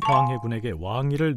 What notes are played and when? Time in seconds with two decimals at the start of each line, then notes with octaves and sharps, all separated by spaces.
0.02 C#6
0.05 A5
0.09 F5
0.12 C6
0.16 G#5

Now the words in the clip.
광해군에게 왕위를